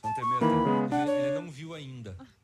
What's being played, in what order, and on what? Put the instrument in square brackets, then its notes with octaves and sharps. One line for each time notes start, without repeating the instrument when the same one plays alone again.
[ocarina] A5
C#6
[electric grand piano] D#3 E3 A#3 [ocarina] B5
[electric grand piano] C#3 G#3 B3
[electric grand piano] D4 [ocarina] F#5
[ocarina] C#5